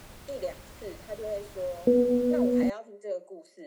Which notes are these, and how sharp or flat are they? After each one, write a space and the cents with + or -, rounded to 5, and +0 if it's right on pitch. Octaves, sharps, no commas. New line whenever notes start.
B3 -10